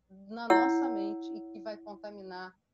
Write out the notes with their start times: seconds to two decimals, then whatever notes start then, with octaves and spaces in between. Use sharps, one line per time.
0.50 E4 C#5 F#5 E6